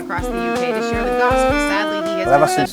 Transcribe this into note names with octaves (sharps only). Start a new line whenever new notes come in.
B3
A#3
B3
A3
A#3
B3
C4
D4
D#4
E4
F4
F#4